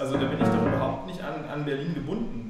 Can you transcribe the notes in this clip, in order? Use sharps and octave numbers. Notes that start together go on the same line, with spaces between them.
A1
A2 F#3 A#3
A1